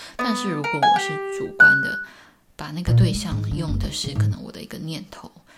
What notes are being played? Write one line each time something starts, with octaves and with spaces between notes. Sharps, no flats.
B3
A#4
G#5
G4
F#6
A#2
G3
G#3
G#2
D3
F#1
D#4
C#3
G#2